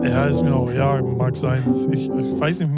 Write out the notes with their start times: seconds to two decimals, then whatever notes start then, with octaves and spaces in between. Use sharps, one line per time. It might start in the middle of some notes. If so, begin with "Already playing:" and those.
Already playing: F2 E3 B3 D4
0.11 F2
0.32 E3 B3 D4
0.54 D2
0.77 D3 G3
0.99 D2
1.21 D3 G3
1.43 D3
1.65 G3 C4 G4
1.88 D3
2.09 G3 C4 G4
2.31 D2